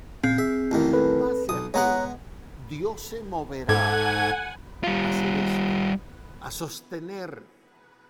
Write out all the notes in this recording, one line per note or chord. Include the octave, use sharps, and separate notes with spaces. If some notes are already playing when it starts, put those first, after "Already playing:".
A#2 C#3 C4
G#4 E5
A1 E2 D#3
A4 B4
B1 D#6
G#3 B3 C#5 F#5 A#5 F#6
G#2 A4 F#5 G#5 D6 G#6
G3 F4